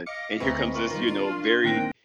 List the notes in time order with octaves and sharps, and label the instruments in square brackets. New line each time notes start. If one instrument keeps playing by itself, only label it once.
[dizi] D#5 [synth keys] F5 D6 C#7
[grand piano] D2 [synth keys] C4 A#5 [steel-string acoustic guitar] B4 [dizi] D#5
[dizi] F4 [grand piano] A#4 C#6 F#7
[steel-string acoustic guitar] D#3 G3
D4
[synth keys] A#2 D#3 [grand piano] C4 F#6 A#6 [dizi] G5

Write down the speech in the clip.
And, and here comes this, you know, very